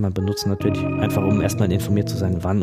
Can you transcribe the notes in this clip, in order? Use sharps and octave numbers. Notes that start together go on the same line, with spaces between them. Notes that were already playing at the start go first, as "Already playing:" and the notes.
G#4
F#2 C#3 D#4 D#5
A#2 E3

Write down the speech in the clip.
man benutzen natürlich einfach um erstmal informiert zu sein, wann